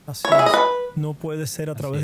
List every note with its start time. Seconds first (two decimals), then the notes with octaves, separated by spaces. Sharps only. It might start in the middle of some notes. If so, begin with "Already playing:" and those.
0.25 C#5
0.32 E5
0.39 G#4
0.46 D#5
0.54 B4